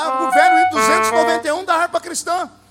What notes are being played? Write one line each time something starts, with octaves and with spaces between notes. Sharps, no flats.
C4
F#5
A3
A#3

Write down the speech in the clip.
o velho hino 291 da harpa cristã.